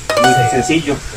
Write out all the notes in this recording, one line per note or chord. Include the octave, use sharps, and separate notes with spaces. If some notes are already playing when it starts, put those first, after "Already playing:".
D#5
D5
F#5